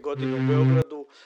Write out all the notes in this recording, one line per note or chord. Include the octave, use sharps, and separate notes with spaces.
C3